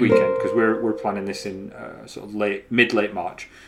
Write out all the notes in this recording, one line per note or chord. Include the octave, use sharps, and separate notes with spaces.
A#4 C5